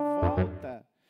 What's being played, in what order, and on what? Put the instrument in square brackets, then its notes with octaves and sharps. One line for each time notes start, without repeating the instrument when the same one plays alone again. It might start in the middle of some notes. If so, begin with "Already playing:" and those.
Already playing: [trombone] D4
[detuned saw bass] F2
F#2